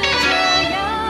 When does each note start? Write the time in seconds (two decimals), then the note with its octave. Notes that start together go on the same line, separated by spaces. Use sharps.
0.04 C#5
0.13 B4
0.23 C#4
0.32 E5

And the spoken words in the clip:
这样。